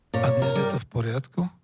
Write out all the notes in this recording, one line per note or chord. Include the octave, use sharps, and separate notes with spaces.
A#2 C#5
A#4
G3